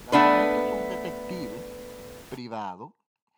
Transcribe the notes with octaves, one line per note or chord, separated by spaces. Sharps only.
A3 B3 D4 B4